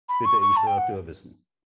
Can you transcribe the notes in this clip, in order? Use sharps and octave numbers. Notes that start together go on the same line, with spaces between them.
B5
C#6
C#6
A5
G5
F#5